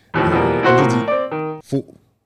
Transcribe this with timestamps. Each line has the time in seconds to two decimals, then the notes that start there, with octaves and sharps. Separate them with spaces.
0.14 A1 D#2 A2 F3
0.32 B2 E3 F3 G3 A#3
0.63 E4 F#4 C5 F#5
0.78 A2 F3 A#3
1.08 C4 D5
1.31 D#3